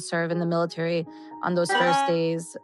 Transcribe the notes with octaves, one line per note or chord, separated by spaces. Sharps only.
G4
B3
C4
C#4